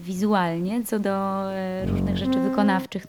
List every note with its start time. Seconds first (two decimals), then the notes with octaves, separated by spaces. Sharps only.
1.81 F#1
2.26 C4